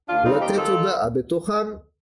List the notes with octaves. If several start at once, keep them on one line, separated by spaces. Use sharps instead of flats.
D#2 D4 F4
G3 C4 D#4
D#2 D#4 G4
D#3 F4 A4